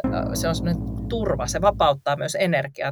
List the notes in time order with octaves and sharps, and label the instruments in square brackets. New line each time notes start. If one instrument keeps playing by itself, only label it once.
[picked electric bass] A#1 G#2 C4